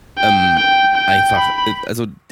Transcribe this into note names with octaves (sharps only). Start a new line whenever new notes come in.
G5
G5
G5
B5